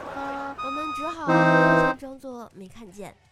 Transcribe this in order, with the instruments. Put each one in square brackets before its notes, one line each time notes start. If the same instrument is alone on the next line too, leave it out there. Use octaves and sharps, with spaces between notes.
[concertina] C#4
D#6
[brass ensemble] E3 [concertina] C4 D#4 C5